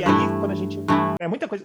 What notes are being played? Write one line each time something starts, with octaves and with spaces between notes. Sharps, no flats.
G2 E3 A3 E4
G2 E3 A3 E4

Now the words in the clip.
E aí, né? quando a gente. É muita coisa.